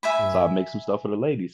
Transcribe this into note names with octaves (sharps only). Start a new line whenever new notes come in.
E5 G#5 B5